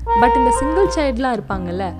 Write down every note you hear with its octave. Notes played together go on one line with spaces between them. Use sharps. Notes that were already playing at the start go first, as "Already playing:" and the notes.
A#4
C5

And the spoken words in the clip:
பட் இந்த சிங்கிள் சைல்ட்லாம் இருப்பாங்கல்ல